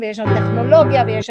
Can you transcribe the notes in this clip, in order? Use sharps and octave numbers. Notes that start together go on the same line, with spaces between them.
A2 E3 G3
A2 E3 G3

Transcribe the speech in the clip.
ויש לנו טכנולוגיה ויש